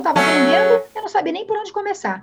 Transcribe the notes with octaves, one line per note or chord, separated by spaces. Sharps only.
F#3 A3 C#4